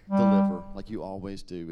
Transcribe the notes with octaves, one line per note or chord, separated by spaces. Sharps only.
G3